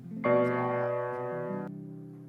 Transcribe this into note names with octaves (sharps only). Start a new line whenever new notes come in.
B2 D5 C#6 C7